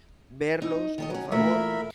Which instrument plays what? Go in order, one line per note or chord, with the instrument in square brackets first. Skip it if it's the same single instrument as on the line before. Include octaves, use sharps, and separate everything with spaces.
[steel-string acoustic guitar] D#4
D#3 A4 D#5
F#3 C#4
[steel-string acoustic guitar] A#2 E3 A3 [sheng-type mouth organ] A#4 E5 B5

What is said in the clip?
verlos, por favor.